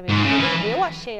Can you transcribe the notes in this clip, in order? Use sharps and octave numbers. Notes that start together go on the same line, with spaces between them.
G#2
C#3
E3